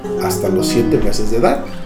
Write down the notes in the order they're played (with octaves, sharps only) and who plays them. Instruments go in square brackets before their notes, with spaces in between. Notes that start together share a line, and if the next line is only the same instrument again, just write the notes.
[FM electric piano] F#3 G#4
F#4
G#2
G#4
F#3 F#4
D#3 D#4
G#2
D#4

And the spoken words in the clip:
hasta los 7 meses de edad.